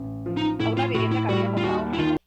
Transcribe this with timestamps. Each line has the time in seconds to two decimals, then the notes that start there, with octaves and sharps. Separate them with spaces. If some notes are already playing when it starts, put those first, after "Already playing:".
Already playing: A1
0.26 F3
0.37 D#4
0.60 A2 E4
0.77 F4
0.95 A2 F#4
1.12 E4
1.29 G3 F#4
1.57 F4
1.63 D#2 F#4
1.94 E4
1.98 D#3 F4